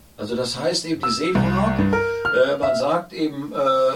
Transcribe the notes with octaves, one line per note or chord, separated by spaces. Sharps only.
E6
C2
G2
A#4
F6
E5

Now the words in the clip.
Also das heißt eben die Seefahrt äh, man sagt eben, äh,